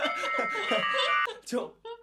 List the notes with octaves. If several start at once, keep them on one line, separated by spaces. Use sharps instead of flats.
E6 C7 C#7
A#6
D#6 B6 D7 F7 F#7
D6 G#6 A#6 C7 F#7
D6 D#6 F#6 D7